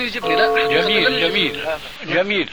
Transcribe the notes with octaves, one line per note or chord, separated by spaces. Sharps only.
C#4 A4 B4 F5 A#5 C#6